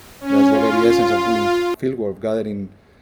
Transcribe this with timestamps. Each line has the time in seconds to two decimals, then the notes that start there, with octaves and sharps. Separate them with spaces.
0.21 C#4
0.51 F4